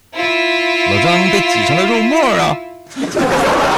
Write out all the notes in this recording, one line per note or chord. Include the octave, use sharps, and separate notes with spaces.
E4 F4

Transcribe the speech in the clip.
啊，老张被挤成了肉末啊。